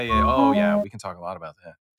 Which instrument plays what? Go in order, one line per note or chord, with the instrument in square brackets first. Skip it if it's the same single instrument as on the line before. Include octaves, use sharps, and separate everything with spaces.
[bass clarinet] D2 [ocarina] C#6
[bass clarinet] C#4 [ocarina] B5
[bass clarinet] G#3 [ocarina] D#5